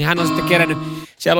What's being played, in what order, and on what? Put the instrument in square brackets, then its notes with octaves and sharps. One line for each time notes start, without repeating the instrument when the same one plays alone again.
[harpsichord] D#3 C4 E4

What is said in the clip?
niin hän on sitten kerännyt, siellä